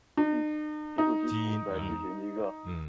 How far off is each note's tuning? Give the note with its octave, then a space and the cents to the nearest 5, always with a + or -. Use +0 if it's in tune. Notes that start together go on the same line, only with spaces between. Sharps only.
D#4 -45
D#4 +5